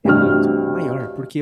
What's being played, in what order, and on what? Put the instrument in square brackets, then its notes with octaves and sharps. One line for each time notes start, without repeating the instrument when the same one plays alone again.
[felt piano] A1 G2 C3 F#4 F6